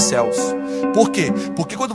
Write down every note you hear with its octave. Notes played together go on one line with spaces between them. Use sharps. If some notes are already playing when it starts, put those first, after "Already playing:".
Already playing: G#3 B4 D5
C#4
C#4
G#3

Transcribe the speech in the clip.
céus. Por quê? Porque quando